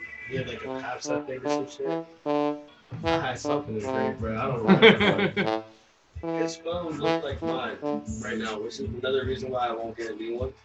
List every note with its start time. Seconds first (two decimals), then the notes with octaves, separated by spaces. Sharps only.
0.66 C3
1.05 D3
1.45 D3
1.86 E3
2.26 D3
3.04 E3
3.44 D3
3.84 C3
4.65 A2
5.04 G2
5.43 A2
6.23 E3
7.03 E3
7.42 E3
7.83 D3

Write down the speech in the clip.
he had like a Pabst, I think, or some shit. I had something to drink, bro. I don't remember. but his phone looked like mine right now, which is another reason why I won't get a new one.